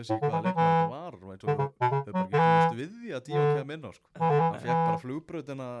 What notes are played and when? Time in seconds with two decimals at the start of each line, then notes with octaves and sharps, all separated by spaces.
0.09 A2
0.22 D3
0.32 E3
0.45 F#3
0.56 E3
1.47 D3
1.58 C#3
1.81 B2
1.91 C#3
2.14 F#3
2.33 D3
2.38 E3
3.28 D3
4.20 E3
4.30 D3
4.40 E3
4.66 E3